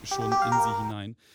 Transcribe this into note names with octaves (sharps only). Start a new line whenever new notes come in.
G4
G4
G4
F5
A#4